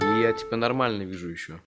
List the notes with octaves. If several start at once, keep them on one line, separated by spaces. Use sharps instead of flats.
A4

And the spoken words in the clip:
И я типа нормально вижу еще.